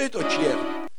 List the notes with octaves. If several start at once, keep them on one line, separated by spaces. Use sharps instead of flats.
C#4 D4 E4 F#4 D5 D#5